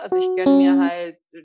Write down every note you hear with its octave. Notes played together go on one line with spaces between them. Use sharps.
F#4
C#4